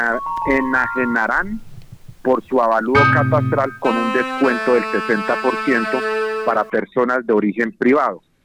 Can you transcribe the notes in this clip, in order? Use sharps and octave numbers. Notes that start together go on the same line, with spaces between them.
C#6
A#5
A5
C6
F6
F6
A2 C3 D#6 G6 C#7
C4
A3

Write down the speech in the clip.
enajenarán por su avalúo catastral con un descuento del 60% para personas de origen privado.